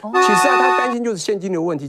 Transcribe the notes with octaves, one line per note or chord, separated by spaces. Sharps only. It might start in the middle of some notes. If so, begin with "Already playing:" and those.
F#4 A5 D#6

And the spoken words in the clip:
其实啊，他担心就是现金流问题。